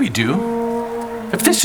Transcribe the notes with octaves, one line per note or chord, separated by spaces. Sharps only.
A#3
A3
A3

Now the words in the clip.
we do? If this